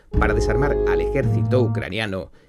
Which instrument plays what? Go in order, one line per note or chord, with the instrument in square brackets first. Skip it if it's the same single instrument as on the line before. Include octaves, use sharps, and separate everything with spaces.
[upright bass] G#1 D#4 [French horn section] C3 F#4 G#4
[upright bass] A2 [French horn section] A#3